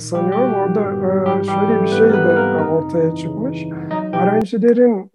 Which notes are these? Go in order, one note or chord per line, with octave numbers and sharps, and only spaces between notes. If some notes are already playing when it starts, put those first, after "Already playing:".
Already playing: A#2 D#3
G1 G3 G4
G4
G1 F#4
D#3
G1
G1
G#2 G3 G4
E3 G3 G4
A3 C4 A4
G#2 B3 B4
A#4
G#2 B3 B4
B4
A#3 C4 A#4
F#2 D#4 D#5
C#3
E3
C#3
E3
G1
F#3 D#4 D#5
B2 G4 G5